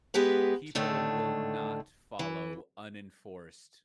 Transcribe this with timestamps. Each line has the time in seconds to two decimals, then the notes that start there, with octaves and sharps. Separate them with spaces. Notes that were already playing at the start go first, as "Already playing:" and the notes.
0.14 G#3 B3 G4 B4
0.75 A2 D3 D#3 A3 D4
2.19 E3